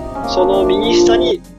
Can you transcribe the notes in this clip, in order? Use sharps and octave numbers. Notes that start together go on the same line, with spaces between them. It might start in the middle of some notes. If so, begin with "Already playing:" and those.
Already playing: C3 D#4
C#4
A#3
D4
C3
F3
C3